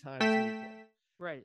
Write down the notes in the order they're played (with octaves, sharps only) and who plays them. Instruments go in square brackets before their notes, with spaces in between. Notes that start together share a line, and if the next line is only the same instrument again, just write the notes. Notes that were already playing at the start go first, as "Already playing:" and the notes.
[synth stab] A3 G5 B6 E7